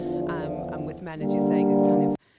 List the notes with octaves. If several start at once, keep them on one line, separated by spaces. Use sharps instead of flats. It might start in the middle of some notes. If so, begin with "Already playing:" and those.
Already playing: E2 D3 F3
D3 G3 A#3